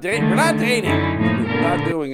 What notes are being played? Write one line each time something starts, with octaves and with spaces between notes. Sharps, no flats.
D3 D#3 A3
F#2 D3 C#4 D#4 E4
A2 F3 A3 A#3 D#4
A#2 D3 B3 A#4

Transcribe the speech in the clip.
date, we're not dating, we're not doing